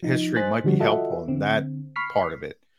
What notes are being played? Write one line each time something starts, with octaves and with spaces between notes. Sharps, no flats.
F3 D#4
C5 D#5 G#5 F#6 A6 B6
D3 F3 G3 F#4
F4 F#4 A4 D#5 E5 F#5
D3 C4
B5 C#6 F6 B6 C7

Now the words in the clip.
history might be helpful in that part of it